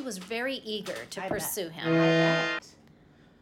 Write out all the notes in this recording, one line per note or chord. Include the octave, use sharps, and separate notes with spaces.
E3 A3 F4 D#5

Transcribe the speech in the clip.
was very eager to I pursue bet. him. I bet.